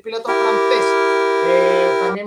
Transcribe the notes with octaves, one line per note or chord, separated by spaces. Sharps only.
E4 G4 A#4